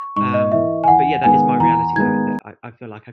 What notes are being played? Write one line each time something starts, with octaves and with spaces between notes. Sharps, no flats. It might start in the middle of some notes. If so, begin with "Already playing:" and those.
Already playing: C#6
G#2 C#6
D#5
E3 A#3 E5
G#5
E2 F#5
D#3 G#3 B3 G#5
E2 A#5
D#3 G#3 B3 G#6